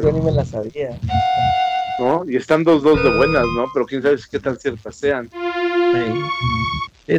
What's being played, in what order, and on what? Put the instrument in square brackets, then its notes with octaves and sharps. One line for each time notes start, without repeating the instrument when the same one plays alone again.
[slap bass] F1
[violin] F5 F#5
[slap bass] D#1 E3 [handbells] A#4 B4 [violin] D#6
[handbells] C6
[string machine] F4
C#6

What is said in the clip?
yo ni me la sabía. ¿No? Y están dos dos de buenas, ¿no? Pero quién sabe qué tan ciertas sean. Sí. te